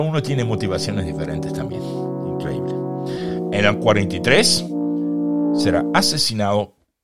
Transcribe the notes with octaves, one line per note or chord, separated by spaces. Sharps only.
D#3 G3 A#3 C#4 F#4
F#4
F#4
C#3 F#3 B3 E4 F#4
F#4
F3 A#3 D#4
F3 A#3 D4
G#4
A#4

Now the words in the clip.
uno tiene motivaciones diferentes también. Increíble. En el 43 será asesinado